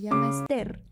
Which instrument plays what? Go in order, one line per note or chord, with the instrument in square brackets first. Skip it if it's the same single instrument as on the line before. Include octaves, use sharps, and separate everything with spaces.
[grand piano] C#3 D6